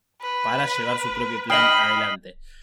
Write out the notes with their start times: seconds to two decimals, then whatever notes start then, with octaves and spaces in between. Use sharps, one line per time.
0.22 B4
1.50 D#5 G5 B5 D#6 F6 C7 D#7 F#7